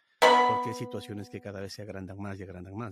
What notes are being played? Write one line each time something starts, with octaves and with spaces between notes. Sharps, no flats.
B3 B5